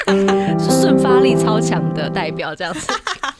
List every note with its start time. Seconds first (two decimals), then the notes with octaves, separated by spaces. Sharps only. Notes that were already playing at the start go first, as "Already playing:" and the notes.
0.07 G3
0.28 G4
0.47 E3
0.69 C4
0.88 G3
1.09 G4
1.29 E3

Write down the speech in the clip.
是瞬发力超强的代表这样子。